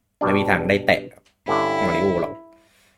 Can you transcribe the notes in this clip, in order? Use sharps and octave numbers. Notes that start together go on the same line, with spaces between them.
B2 G3 D4
G2 D3 C#4 E4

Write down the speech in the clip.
ไม่มีทางได้แตะมาริโอหรอก